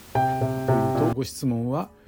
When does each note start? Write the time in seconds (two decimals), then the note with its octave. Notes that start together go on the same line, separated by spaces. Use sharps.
0.15 C3 G5
0.41 C3
0.68 C3
0.95 A#2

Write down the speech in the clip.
というとご質問は